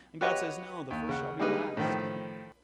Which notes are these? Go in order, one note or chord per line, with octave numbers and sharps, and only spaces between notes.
F#4 G4 B4 C#5 D#5
D#2
C#3 F#5
G3 G#3 A#3 D#4 B4
A2 D#3 F3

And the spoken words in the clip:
And God says, No, the first shall be last.